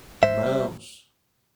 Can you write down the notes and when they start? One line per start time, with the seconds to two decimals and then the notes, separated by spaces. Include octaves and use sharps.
0.23 G#2 C5 E5
0.46 G3